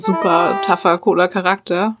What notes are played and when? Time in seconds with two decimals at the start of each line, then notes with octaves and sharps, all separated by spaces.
0.04 A4
0.12 E4
0.21 D#5
0.29 E4
0.38 G4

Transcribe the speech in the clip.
super tougher, cooler Charakter.